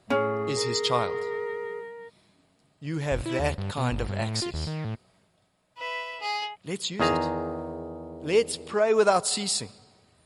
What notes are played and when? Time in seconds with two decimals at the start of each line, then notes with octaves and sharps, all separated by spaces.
0.10 A2 C#4 G#4
0.63 A#4
3.12 F#1
3.26 E4
3.39 D#2
3.58 G2
3.77 B2
3.91 G1
4.09 G2
4.21 A2
4.42 F4
4.54 D#2
4.67 D#3
4.85 A2
5.78 B4 E5
6.20 G#4
7.00 E2 D#3 G#4 A#5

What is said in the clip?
is his child. You have that kind of access. Let's use it. Let's pray without ceasing.